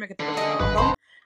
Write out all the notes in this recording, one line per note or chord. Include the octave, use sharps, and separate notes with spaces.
D3
G#4 D#5
G#1 F#2 B4
F1 A2 C4 C5 A5 B5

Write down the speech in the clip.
jag kan ta berätta en annan dag.